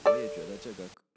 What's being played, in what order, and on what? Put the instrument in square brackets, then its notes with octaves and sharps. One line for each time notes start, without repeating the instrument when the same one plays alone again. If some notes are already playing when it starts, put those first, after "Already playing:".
[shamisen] A4 D5